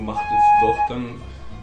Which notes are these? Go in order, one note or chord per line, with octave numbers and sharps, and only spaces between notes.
G#5